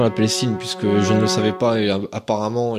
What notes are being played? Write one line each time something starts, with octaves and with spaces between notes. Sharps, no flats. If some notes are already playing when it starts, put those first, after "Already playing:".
Already playing: F#3
F#3